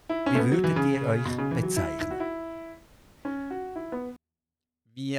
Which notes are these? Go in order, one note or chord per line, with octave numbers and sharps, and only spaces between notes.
E4
C#4
A3
B3
F#3
E3
C#3
B2
C#3
E3
F#3
E4
E4
F#4
E4
C#4
F#4
E4
B3